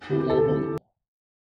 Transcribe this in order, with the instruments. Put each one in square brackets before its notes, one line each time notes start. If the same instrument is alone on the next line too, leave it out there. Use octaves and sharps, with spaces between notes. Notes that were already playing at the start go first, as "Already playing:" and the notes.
[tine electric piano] D3 C4 E4 [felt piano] G4
[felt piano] G4
[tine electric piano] D2 [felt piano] A4
[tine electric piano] D3 C4 E4